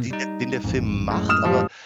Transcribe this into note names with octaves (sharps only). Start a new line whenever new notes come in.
G3 D#4
A1 F2 G#2
F#2 A2 G#3
D#6 F6 E7
F3 G3